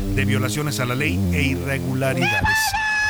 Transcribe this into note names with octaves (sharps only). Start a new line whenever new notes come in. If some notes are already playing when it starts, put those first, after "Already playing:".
Already playing: G2
G#2
F2
G2
F2
G2
G2
F3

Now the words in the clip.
de violaciones a la ley e irregularidades.